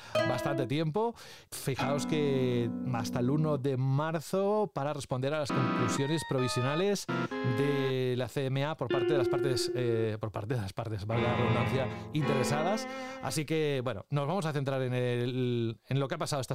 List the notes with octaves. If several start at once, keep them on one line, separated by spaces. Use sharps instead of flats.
E4 D#5
F#2 B3 C4 D4 E5 G#5
F3 G3 B3 C#4 D#4 E4
A#5
D#5 A5
C3 F3 A#3 B3 E4 F4
C4 G#4
F4 F#4
F2 A2 F3 G#3
A3 C4 F#4 G#4 B4
C4